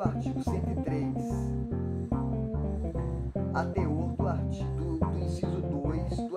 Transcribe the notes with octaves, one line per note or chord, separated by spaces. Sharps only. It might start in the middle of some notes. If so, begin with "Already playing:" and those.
D2 C3 A3
A#3
C4
C4
E2 D3 A#3
A#3
A3
A#3
C4
D2 C3 C4
C4
A#3
C2 C3
F2 C3
C2 C3 A#3
A3
D2 D3
G3
E3
C2 A#2 E3
F2 C3 G3
F3
E2 C3 A3
A#3
E2 C3 A3
G3
C2 C3
E2 D3 G3
F3
E2 D3 F3
F3
C2 A#2 E3
F3
F3
A#3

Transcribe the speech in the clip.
artigo 103. A teor do, artigo, do, do inciso 2 do